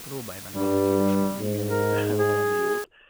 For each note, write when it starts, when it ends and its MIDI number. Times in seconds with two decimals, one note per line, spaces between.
0.54 1.30 43
0.54 1.42 55
1.40 2.58 44
1.71 2.01 70
2.19 2.82 68